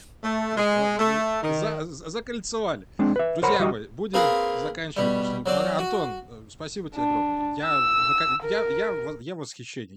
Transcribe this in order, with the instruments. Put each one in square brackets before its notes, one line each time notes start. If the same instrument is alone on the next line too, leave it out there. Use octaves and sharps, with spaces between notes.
[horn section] A3
G#3
A3
D#3
[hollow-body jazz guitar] G#3 C4 D4
B4 E5
A#4 C5 C#5 F#5 A#5 B5
G3 F#4 D#5
[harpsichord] A#3 C4 F4 G#4 A#4 B4
B2 G3
F#3 C4 D5
F#4
[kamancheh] D4
E6
A#4